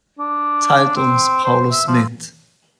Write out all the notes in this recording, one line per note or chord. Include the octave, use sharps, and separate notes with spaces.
D4
C4
C5
E5
F3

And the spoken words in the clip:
teilt uns Paulus mit.